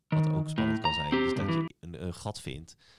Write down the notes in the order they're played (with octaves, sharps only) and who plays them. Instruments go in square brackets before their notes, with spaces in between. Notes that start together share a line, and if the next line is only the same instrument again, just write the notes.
[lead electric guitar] D#3
A2
A#5
C4 G4
C2 G2
E3